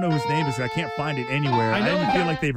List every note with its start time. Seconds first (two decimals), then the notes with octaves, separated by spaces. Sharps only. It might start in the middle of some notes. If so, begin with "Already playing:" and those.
Already playing: F5
0.12 A#4
0.41 A4
1.46 F4
1.52 E4 A5
1.81 D#4
2.02 G#5
2.08 C4 G5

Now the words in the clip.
know his name is, I can't find it anywhere. I, I know don't it feel got- like they've